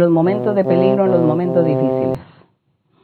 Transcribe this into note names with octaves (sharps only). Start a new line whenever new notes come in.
B2
C3
B2
C3